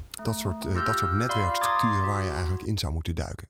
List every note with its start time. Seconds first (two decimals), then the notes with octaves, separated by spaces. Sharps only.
0.19 A3
0.75 F4 G4 E6 F6 G6
1.29 D5 F5 B5 C6
1.61 A#5 C6 D6 D#6 G#6 A6
2.04 F#4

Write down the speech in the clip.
dat, soort, uh, dat soort netwerkstructuren waar je eigenlijk in zou moeten duiken.